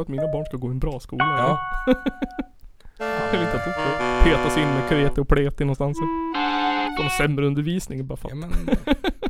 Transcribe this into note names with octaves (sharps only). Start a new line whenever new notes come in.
D#5
F#5 C#6
A3 D5 F5
D#3
B2
E4
D4 G#4 C5 F#5
F#4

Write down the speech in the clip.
att mina barn ska gå i en bra skola Ja. ja. Jag vill inte att det- de ska petas in med kreti och pleti någonstans Få någon sämre undervisning bara för, ja, men,